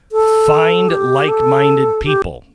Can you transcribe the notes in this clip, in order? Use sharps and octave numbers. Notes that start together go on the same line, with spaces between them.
A4
G4
A4
G4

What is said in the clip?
Find like minded people